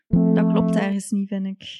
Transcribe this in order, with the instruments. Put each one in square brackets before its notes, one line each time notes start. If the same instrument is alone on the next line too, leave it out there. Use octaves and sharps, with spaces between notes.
[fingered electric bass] F3 C4 [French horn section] A3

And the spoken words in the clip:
Dat klopt ergens niet, vind ik.